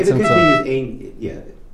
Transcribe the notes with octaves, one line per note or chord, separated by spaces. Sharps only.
E5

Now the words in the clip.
If it continues yeah.